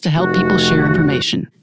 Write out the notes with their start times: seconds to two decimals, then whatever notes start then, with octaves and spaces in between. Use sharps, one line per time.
0.17 F1 F#4